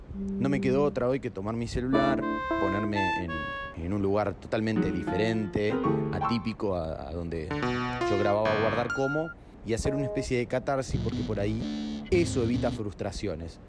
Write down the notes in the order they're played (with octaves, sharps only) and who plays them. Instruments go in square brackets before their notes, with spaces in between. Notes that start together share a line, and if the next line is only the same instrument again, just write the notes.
[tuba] G3
[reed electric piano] A3 D4 E4 [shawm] D5
[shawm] C5
[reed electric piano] E4
[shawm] A5
C#5
[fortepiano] D#3 F#3 G#3
F3
B3 C4 G#4 A#4 B4
D2 E3 A3 G4 G#4 C#6
G5 A5 C6 C#6 E6
[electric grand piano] D3
B2
F4
G1
F6
[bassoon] G#3
[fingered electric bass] C2 A2 F3
F1 D#2 B2 B3
A1
G2 A3 D4
D#2 G#2 G3 C4
C#2 A#2 B3 C#4